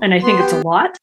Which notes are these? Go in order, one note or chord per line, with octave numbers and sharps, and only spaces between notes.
B3 C6
G4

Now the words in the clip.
And I think it's a lot.